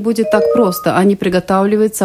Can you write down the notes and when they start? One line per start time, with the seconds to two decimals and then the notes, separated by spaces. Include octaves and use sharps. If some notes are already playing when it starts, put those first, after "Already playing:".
0.24 D#5
0.33 A#4
0.42 D5
0.51 D#6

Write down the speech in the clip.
будет так просто. Они приготавливаются,